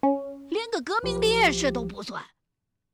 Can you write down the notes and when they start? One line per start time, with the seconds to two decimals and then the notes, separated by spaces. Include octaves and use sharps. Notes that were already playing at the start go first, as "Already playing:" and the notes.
0.03 C#4
1.03 B1 F3 G4